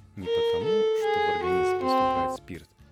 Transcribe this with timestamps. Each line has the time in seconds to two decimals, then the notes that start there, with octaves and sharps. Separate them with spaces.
0.24 A#4
0.64 A4
1.03 G#4
1.42 F#4
1.82 C4